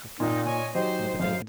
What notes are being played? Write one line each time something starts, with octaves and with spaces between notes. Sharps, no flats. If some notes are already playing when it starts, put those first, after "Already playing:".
A#2 A#3 C4 D#4
C#5 D#5 G#5
F#3 D#4 G4 C5
F#2 C5 F5